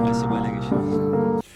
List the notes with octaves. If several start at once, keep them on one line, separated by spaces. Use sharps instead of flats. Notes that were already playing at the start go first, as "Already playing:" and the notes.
Already playing: C2 A#2 A#3
C2 A#2
G2 D3 G3
A3
D3 A#3